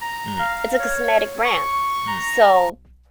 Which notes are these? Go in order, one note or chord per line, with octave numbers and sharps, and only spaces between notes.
A#5
F5
C#5
C#6
A#5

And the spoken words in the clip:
うん。It's a cosmetic brand. うん。So,